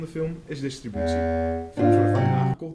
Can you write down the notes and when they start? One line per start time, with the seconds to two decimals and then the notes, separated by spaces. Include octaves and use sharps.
0.94 E2
1.77 G#2 D4 F4
2.15 C3 F#3